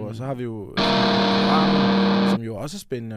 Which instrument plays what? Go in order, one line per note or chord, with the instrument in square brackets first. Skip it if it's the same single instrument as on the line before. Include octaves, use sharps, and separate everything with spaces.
[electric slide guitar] G3 A#3 D4 F4 A#4 E5